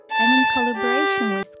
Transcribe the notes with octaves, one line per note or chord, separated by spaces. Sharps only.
A5
G4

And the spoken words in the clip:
and in collaboration with